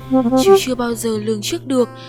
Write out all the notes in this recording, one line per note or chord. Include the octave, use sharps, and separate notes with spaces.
C4
A#3
C4
G4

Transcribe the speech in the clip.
Chứ chưa bao giờ lường trước được